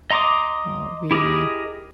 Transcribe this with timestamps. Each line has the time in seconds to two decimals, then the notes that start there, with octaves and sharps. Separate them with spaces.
0.11 D#5 A#5 C6 D6 D#6
1.11 E4 G4 G#4 A#4 D#5